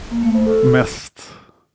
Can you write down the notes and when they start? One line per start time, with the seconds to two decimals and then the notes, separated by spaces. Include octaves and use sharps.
0.11 A#3
0.23 A3
0.35 C5
0.46 A4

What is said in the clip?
mest